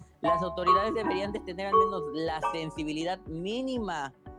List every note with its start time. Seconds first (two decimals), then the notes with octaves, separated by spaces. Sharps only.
0.24 E5 G#5 C6
0.67 G4 B4 C#6 D#6
1.04 D4 E4 F4
1.72 G4 A4 C#6
2.43 C#5 G#5 A#5 D6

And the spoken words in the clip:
las autoridades deberían de tener al menos la sensibilidad mínima